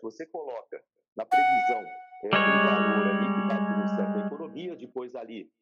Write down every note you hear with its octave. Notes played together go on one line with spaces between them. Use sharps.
F#5
G3 G#3 C#5